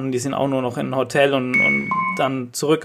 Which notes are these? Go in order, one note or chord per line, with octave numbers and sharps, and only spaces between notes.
C#7
C6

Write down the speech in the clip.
Und die sind auch nur noch in ein Hotel und, und dann zurück.